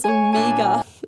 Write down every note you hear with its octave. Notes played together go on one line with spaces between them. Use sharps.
C#5 G#5
A#2 D4 E5 G#5